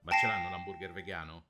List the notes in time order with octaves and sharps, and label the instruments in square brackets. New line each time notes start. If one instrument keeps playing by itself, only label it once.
[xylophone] G5 A5 A#6 C7